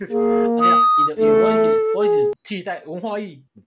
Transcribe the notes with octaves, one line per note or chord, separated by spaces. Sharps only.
A#3 G#4
D#6
E2 A3 A4
G#4